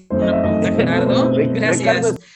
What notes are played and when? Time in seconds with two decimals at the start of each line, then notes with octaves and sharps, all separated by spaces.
0.10 F#2 D#3 A3 C4 C5
0.22 D#5
0.32 E5
0.43 F#2 D#3 A3 C4 D#5
0.75 B2 A3 C4
0.92 A4
0.99 B4
1.06 B2 A3 C4 C5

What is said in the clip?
una pregunta, Gerardo. Gracias.